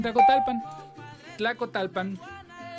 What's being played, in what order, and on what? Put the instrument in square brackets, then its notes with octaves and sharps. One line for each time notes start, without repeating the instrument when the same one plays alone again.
[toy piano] G5